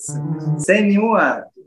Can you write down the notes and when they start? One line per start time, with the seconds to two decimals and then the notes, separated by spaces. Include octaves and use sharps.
0.08 D3
0.24 E3
0.32 D#3
0.45 D3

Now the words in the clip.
sem nenhuma,